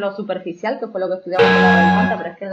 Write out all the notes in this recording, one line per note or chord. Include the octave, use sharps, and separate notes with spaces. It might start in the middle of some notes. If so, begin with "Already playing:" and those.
C2 F#2 A#4 G#5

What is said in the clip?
lo superficial, que fue lo que estudiamos con la red manta, pero es que en